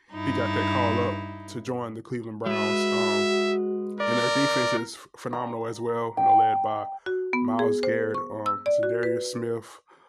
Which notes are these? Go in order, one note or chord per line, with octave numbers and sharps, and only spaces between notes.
G2 D#4 E4
G#3 F#4 B4 E5
A#4 D5
A#5
G5
F#4
B3
G#4
C5
C#6
E6
D5
F#4
B4